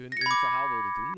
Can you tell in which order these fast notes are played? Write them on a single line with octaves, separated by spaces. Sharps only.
A#6 C#7 G#6 B5 D6